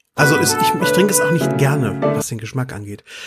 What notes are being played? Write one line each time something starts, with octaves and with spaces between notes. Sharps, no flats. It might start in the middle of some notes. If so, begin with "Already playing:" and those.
B2 A3 D4 F#4 B4
A4
D3 A3 D4 A4 B4 C#5
B4
C#3 F#3 A3 E4
D3 A3 E4 A4 D5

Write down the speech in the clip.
Also ja. ist, ich, ich trinke es auch nicht gerne, was den Geschmack angeht.